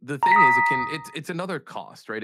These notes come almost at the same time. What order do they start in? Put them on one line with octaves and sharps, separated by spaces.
A#5 A#6 B6 D#6